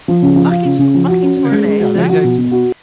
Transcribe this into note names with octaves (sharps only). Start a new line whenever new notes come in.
F3
C#3
F3
F4
C#3
C#3
F3
F#4
C#4
C#4
G#3
G#3
F#4
F3
F#4
B2
B2
F#4